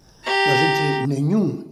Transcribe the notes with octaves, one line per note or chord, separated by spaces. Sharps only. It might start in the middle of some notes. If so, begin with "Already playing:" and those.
G4 A#5